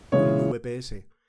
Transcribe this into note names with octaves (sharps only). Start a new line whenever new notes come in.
C#3 E3 G#3 C#5